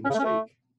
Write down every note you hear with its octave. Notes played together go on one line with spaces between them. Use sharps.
C#4
C#3
A3
C#4
A3